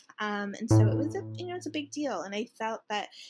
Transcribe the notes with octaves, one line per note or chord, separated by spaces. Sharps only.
A2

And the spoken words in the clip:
um, and so it was a you know it's a big deal. And I felt that